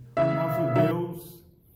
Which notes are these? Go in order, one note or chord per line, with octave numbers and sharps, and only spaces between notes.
C#3 E3 E5
F#3 E5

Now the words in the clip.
Nosso Deus,